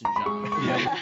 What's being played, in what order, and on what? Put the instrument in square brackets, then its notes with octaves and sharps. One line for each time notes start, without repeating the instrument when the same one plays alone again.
[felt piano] A#5
B5
G#3 C#6
C#6
B2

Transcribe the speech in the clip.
une jambe, il y aurait une